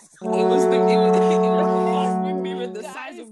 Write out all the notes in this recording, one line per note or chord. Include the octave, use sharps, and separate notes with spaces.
F#3 A3